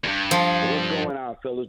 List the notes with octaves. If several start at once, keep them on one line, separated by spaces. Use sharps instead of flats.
E2 G2
F3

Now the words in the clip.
What's going on, fellas?